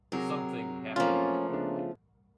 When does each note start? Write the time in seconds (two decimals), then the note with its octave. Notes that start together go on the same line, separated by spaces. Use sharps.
0.12 C3 F#3 G#4 A#4
0.96 F3 A3 A#3 C#4 F4
1.50 C#3 B3 D4